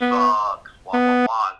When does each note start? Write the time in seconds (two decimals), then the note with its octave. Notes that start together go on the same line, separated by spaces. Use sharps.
0.01 B3
0.94 B3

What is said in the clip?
sucks, blah blah blah,